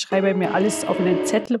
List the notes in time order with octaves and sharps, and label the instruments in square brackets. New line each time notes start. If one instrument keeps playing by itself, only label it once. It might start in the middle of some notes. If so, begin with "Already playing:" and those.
[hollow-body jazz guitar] G#4 F5
[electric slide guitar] G#3 D#4 E4
[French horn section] D4 F#4 [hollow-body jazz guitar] A4 C#5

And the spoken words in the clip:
schreibe mir alles auf einen Zettel,